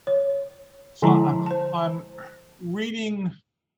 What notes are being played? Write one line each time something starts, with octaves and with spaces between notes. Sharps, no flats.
C#5
D3 F3 G#3 E4 A5 A#5
C5 A5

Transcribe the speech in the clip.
So I'm, I'm reading